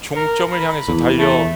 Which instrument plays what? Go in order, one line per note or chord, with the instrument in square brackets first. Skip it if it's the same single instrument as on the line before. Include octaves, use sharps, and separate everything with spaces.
[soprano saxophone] A#4
B5
[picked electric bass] E2
[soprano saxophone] A3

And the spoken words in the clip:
종점을 향해서 달려